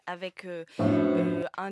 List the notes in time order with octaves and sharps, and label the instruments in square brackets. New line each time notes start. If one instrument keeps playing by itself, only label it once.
[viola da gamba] F#2 B3 [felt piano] A2 [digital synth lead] F3 [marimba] D4